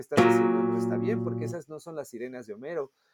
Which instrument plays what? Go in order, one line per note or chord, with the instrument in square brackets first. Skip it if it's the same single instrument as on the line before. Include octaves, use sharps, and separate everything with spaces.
[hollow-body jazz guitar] A#2 F#3